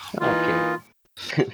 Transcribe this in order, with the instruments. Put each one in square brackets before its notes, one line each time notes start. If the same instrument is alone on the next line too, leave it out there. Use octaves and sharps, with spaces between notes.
[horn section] E3 A#3 D#4 [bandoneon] F4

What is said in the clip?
Okay.